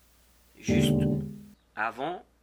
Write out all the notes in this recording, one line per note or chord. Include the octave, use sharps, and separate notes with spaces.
E1 D#2 D3